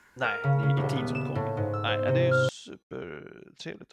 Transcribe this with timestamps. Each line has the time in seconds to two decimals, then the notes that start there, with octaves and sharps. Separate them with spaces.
0.24 A#4
0.44 C#3
0.63 C#3
0.77 D#1
0.96 B3
1.15 E7
1.35 A2
1.57 G#2
1.74 E6
1.87 C5
2.08 C3
2.31 F6